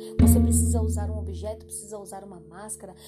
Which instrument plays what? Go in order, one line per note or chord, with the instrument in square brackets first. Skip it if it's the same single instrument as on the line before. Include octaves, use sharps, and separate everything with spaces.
[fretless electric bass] E2 A#3